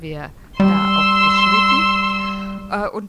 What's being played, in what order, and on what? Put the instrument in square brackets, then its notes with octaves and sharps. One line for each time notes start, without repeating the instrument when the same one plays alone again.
[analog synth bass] G3 [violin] C6 E6